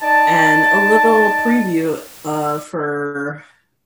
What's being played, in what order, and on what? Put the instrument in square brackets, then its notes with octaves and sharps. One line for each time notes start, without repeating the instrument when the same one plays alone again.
[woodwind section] D#4 D5 A5